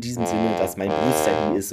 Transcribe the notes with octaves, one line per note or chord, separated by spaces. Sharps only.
F2
D#2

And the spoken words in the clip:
diesem Sinne, dass mein Bewusstsein hier ist